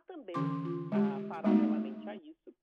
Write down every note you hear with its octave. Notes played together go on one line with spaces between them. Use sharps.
D3 E3 C#4 C6 D6
F4
G#3 G4
G#3 A3 B3 D#4 F#4